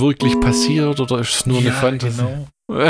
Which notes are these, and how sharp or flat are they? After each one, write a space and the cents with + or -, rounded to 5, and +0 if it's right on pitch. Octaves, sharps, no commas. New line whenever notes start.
B3 -25 G#4 -30 B5 +0
D#5 -15 E6 -10